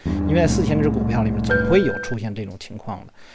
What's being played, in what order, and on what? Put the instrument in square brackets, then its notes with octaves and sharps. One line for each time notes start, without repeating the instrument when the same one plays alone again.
[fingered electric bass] E2 G2
C2 A2
[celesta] B4 G6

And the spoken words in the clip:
因为在四千只股票里面总会有出现这种情况的，